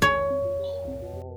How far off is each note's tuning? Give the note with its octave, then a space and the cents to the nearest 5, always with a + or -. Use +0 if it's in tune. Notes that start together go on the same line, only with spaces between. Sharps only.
C#5 +15